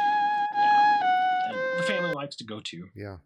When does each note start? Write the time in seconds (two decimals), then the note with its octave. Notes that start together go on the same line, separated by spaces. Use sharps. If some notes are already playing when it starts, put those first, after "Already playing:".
Already playing: G#5
0.55 G#5
1.04 F#5
1.55 C5